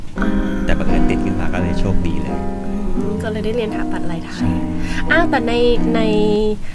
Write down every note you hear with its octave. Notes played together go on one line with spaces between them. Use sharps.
G#2 G3 C4
D#3 G3 B3 F4 B4
F2 C3 G3
G3 C4 F4 G#4
F2 D3 G#3
D#3 B3 F4
F2 D#3 B3 D4
B2 B3 D#4 G4 B4
F3 B3 D#4